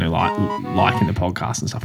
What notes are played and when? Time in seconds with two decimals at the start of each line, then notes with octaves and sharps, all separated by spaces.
0.18 B5
0.22 G#3 A#5
0.50 B5
0.63 B3 F#4
0.78 A#5
0.94 A#5